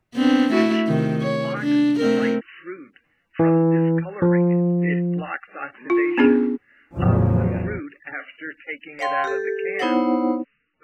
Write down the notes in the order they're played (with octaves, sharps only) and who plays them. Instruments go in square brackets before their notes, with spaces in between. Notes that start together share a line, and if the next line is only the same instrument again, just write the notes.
[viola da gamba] B3 C4 D4
A3 E4 F#4
C3 D#3
C#5
D4
A3 C4 A#4
[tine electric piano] E3
F3
[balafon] F4
B3 C#4 D4 G#4
[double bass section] A1 E2 C#3 F3 F#3
[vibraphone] C#5 F5 G5 C6
G4 A4
B3 D#4 E4 C5 C#5 F#5